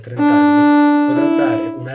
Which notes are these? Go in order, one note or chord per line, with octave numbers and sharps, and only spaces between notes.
D4
E4